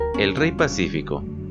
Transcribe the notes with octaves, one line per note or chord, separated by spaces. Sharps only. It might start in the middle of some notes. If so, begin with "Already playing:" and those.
Already playing: A#4 G5
C#4
F4
C#4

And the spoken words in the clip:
el rey pacífico,